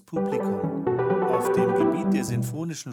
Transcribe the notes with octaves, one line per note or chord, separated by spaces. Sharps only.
G3 G4 B4
A4
G3 G4 B4
E3 C#4
B2 F#4 A4
G4 B4
F#3 G4 B4
F#4 A4
B3 A4 C#5
G4 B4
F#3 G4 B4
G4 B4
B3 E4 G4
G3
B2